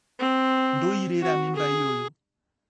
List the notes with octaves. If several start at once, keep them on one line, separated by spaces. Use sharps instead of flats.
C4
F#4
G#4